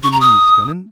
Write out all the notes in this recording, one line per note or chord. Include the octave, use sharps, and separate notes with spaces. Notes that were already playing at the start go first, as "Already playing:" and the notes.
C#6
A#5
D#6